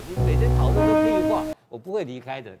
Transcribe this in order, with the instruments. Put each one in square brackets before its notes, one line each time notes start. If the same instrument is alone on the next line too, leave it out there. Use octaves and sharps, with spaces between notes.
[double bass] B1
D#4